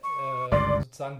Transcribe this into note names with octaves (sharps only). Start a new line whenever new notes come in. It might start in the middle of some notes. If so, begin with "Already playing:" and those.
C#6
G1 C#2 G2 D5 C6